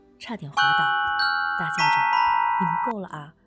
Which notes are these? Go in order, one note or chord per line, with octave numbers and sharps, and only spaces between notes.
G#5 C#6 E6 F#6 G6 F#7
F6 G6
A5 A#5 C#6 B6 D#7
A#5 B5